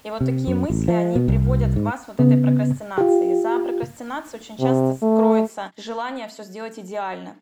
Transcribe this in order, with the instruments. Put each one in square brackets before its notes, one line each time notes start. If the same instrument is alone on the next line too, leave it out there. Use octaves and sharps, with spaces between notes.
[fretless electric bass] C3
F#2
A1
F3
B2
C2
G#2
[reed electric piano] C#3 B3
F4 G4
[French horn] C3
A3